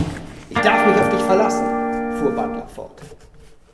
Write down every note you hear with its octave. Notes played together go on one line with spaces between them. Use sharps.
A#3 D4 G4